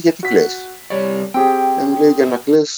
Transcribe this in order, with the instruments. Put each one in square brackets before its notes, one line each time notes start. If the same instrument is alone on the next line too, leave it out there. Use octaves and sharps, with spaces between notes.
[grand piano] F#4 B6
[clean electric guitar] C2 G3 D5 [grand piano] C#5
[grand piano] C4 G4 G#4 [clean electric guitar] G5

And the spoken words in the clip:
γιατί κλε. Ε, μου λέει: Για να κλε,